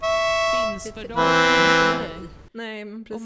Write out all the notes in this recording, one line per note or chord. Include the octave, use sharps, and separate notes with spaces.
E5 C#6
E3 C4 B4